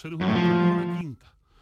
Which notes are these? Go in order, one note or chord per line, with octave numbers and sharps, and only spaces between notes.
F#2
A2
F3